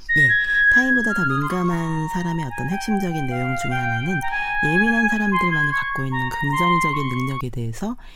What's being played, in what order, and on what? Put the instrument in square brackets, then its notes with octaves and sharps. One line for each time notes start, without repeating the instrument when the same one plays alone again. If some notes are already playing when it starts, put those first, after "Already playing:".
[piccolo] A#6
G#6
G#6
F6
D#6
C6
C#6
A#5
G#5
G5
G5
G5
F5
F5
G5
G5
A#5
G#5
C6
G#6
C#6
A#5
A#5
C6
C#6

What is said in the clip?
예. 타인보다 더 민감한 사람의 어떤 핵심적인 내용 중에 하나는 예민한 사람들만이 갖고 있는 긍정적인 능력에 대해서